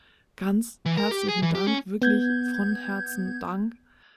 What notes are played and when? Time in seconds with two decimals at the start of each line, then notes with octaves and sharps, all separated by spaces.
0.86 E3
0.97 A#4
1.11 G4
1.28 G#4
1.42 E3
1.55 G4
1.67 C#4
2.02 B3 G6 G#6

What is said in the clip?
Ganz herzlichen Dank, wirklich von Herzen Dank.